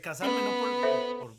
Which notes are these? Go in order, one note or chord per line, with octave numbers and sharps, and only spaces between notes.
B3 C#4
A4 C5 E5